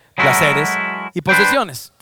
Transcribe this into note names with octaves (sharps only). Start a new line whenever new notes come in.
F#3 G#3 E4 F#4 A4 A#4
D4 B4 C5 G5